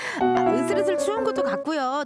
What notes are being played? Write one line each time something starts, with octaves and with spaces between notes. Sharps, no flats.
B2 F#4 F#5
F5
E4 E5
D4 D5
C#4 C#5
C4 C5
C#4 C#5